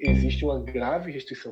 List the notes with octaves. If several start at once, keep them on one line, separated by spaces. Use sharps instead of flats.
C2 D7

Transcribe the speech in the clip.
existe uma grave restrição